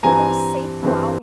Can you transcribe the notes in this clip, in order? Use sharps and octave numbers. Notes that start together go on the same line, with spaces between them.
G2 E3 G3 C4 G#5 A#5
G2 E3 G3 C4